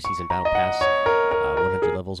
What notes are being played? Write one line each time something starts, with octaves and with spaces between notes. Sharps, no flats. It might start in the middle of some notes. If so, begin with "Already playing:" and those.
C#6
A#5
D#5
F#5
C#5
A#4
A#4
A#4
G#4